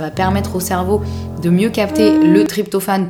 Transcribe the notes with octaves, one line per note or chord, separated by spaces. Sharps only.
F1
F1
D#4